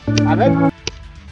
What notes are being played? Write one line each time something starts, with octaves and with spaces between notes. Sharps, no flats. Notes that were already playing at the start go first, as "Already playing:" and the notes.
A2 D4
E3 C#4